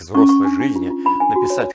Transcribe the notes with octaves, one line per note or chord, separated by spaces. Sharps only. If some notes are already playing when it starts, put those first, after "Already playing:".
C#4 C#6
C#4 C#6
D4
D4
F4
F4
D4 B5
D4 G#5
F#4
C#5